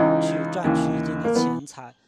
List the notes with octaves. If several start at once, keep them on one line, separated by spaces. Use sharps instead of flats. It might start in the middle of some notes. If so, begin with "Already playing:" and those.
Already playing: C#2 C#3 E3 D#4
D#2 C#3 E3
A#3
E3 B3